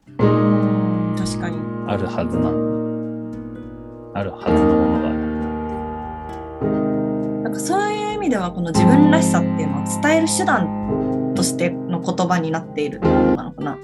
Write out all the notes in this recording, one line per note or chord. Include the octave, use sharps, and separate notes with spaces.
A#2 G#3 D#4
A#2 A#3 D#4
D#2 D#3 A#3 D#4
C3 D#3 G#3 D#4
G#2 F3 C4
C3 D#3 G#3 C4
D#2 D#3 G#3 C4 F4